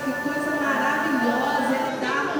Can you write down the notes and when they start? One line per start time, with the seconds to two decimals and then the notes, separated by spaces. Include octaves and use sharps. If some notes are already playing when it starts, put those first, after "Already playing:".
Already playing: G3 D4 G4
0.65 A3 A4
1.57 E4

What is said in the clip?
que coisa maravilhosa é andar